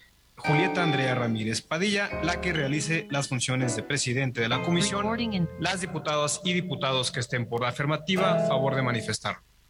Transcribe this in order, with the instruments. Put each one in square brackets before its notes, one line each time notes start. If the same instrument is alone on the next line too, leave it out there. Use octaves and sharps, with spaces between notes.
[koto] D3 F3 D#4 [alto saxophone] G5
[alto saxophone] G4
[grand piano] D1 C5 D#5 C#7 D#7
G#3 F#7
A6 F#7
B3 C#4 D4 E4 F#4 B4
[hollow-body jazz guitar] B1 C3 A#5 [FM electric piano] F2 A4 [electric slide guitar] C5 D#5
[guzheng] C3 E3 G#3 A3 C4 F4